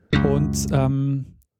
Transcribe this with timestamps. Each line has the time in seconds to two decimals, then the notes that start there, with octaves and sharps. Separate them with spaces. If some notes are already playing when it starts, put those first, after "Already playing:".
0.13 C#2 F#2 C#3